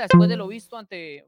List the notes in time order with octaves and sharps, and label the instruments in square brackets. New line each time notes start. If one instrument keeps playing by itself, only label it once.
[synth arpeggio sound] F3 C5